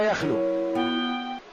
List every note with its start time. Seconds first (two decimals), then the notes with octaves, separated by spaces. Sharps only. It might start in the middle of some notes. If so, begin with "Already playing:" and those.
0.20 F#3 A#3 C#4 E4
0.75 B3 F4 F#4 G5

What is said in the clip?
يخلو.